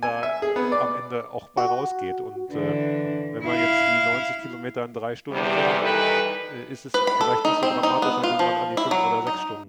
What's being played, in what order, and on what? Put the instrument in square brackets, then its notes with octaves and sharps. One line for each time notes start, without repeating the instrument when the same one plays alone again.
[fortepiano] G#5
E5
G#4
B3
D5
[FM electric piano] F#4
[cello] D3 E3
E4 F5
[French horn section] E2 C3 G3
D#3 E3 G3 D#4 A4 B4
[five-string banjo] B4
B5
A4
D#4
C4
D#4
B3
F4
F3
E4
F#3
D#4